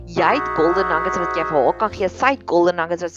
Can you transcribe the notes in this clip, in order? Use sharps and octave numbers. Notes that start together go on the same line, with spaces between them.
D#4 F#4 G#4 E5 F#5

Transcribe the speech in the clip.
jy het golden nuggets wat jy vir haar kan gee, sy het golden nuggets wat